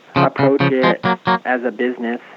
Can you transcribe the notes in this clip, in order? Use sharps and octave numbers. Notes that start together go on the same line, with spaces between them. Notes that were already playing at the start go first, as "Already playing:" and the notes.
C#3 F3
C#3
C#3 F3
F3 G#3
F#3 A#3
F#3 A#3